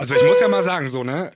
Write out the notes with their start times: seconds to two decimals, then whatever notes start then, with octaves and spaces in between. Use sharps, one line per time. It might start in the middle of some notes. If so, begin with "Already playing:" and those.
0.12 B4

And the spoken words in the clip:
Also ich muss ja mal sagen, so, ne?